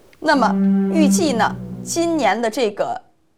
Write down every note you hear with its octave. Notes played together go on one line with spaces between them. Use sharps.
G3
B1